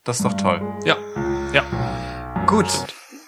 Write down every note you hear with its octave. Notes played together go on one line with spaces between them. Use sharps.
G2
G#3
C#2
B1
F#2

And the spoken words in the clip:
Das ist doch toll. Ja. Ja. Gut. Stimmt.